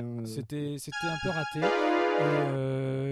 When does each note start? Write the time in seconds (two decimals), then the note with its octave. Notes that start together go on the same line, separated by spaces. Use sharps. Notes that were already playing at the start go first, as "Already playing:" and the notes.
0.92 G#5 F6 G#6
1.61 D#4 F4 G#4 B4 D5 F5